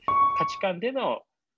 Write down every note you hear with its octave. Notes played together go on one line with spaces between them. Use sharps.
C#6